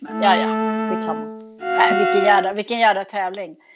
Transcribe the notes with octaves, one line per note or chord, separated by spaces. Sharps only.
A3 A4
F#4 F5